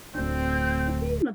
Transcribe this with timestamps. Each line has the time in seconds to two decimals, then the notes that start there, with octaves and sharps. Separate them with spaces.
0.15 D1 D2 C4 D4 G6